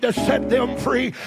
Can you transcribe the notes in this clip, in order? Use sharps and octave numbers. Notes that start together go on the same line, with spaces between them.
C#2 B2 G#3 D4 E5 G#5
C#5
C#5
C#5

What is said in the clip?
to set them free.